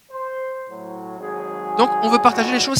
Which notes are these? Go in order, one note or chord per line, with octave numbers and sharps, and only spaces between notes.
C5
A2 F#3
G#1 F#3 G#4
G#1 F2 A2 C3 F#4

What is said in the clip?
Donc, on veut partager les choses